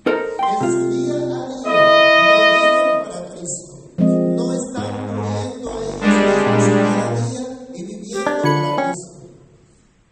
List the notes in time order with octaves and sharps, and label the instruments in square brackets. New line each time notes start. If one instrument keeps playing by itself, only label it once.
[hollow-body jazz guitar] D#4 A4 A#4 C5
G5 C6
C3 F4
[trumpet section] E4 D#5
[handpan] F3 G#3 A#3 C4 D#5
[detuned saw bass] G#2
G1
[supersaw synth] G3 G#3 D4
[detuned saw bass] A#2
[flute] G4
[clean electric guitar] D4 [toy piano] D#5
[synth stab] D3 C#7 [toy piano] F4 D5 [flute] B5
[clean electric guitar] C#4 [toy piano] G5